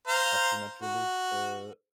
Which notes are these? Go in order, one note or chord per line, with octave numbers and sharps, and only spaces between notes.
C5 F5 A#5
F#4